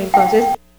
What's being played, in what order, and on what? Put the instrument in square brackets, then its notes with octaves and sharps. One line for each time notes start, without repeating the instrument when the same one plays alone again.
[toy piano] G5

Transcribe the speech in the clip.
Entonces,